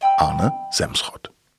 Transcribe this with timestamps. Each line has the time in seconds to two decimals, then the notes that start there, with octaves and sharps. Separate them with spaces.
0.01 D#5 G5 B5 E6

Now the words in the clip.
Arne Semsrott.